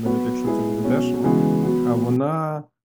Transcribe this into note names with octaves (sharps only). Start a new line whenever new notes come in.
F#3 B3 F#4 B4
G#3 E4 G#4 B4
B2 F#3 C#4
C#3 E3 G#3 B3 F#4
F#3 B3 F#4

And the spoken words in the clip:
навіть якщо це буде дешево, а вона